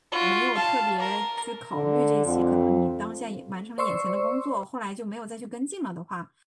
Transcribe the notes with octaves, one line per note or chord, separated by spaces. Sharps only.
F4 F#4
F5 A5
A#4
D3
F2
C5 D5 C6 C#6 E6